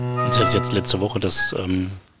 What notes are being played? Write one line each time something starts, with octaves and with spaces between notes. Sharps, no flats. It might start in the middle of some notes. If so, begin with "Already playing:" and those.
Already playing: B2
D#5
D#5
E5
G#5